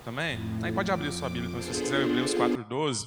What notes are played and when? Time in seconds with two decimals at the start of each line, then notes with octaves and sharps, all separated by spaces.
0.24 F2 A2
0.79 F2 D6
1.51 B3 D4 F4 G#4 A4 C5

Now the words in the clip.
também? Aí pode abrir sua Bíblia também, se você quiser, Hebreus 4:12.